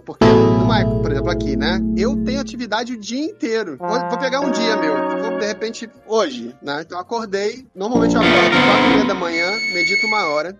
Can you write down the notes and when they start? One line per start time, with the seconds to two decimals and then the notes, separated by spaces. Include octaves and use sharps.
0.21 A1 B2 F#3 A3 E4 G#4
3.81 F3
4.42 F#3 C#4 D#4 C#5
7.94 A#1
8.23 A3 B3 F4
8.52 G1 B3 C4 A#4
8.87 A1
9.34 C#7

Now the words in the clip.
Porque, numa, por exemplo, aqui, né? Eu tenho atividade o dia inteiro. Vou, vou pegar um dia meu, vou de repente hoje, né? Então acordei, normalmente eu acordo quatro e meia da manhã, medito uma hora.